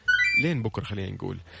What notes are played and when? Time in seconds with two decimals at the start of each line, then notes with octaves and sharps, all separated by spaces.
0.08 F#6
0.13 G6
0.19 B6
0.24 D7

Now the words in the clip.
لين بكرة خلينا نقول.